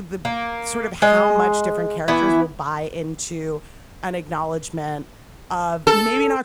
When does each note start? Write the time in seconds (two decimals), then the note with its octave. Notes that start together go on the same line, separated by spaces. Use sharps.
0.25 A#3
1.02 G#3 D#5
2.08 E3 B3 E4
5.87 A4